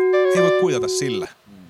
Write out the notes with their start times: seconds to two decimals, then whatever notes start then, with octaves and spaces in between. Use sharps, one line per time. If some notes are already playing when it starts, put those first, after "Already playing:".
Already playing: F#4
0.14 D5
0.25 C#5
0.37 D5